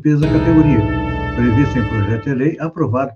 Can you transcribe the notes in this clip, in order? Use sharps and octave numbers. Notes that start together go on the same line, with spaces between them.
D#1 B1 G#2 E3 G#3 D4 D#4 A4